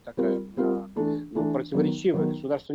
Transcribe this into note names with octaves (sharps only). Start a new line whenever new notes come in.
G3 C4 F4 A#4
G3 C4 F4 A#4
E3 A3 D4
E3 A3 D4
D#3 F#3 B3
D#3 F#3 B3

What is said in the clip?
такая, а, ну, противоречивая. Государство